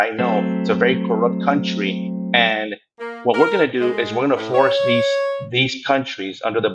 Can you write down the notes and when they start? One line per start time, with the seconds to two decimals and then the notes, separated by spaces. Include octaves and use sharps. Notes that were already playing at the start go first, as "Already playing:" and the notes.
0.19 F#3 A3 C4
2.99 A#3
3.34 A#4
3.80 G#3
4.36 A2
4.54 C#5